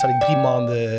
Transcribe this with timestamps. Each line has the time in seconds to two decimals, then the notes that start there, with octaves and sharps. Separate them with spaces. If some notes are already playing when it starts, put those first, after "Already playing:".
Already playing: G5
0.21 D5